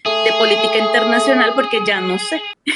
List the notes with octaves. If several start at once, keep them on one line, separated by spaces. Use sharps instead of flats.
A3 G#4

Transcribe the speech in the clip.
de política internacional porque ya no sé,